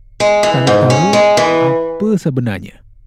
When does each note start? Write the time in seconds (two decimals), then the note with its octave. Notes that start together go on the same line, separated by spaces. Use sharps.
0.20 G#3
0.43 E3
0.67 G#2
0.90 C#4
1.13 G#3
1.37 E3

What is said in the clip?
Tak nak tahu apa sebenarnya